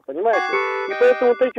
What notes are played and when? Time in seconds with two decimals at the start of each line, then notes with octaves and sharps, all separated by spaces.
0.33 F#4 F#5 G5 C#6 D6 F#6 G#6 C7
0.53 G4 A4 B4 C#7
0.90 D#5 G5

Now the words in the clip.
понимаете? И поэтому вот эти